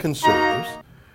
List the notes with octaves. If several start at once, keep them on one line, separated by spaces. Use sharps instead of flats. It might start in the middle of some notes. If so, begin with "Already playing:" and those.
A#3 D#4 F#4 A#5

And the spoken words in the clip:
Conservatives,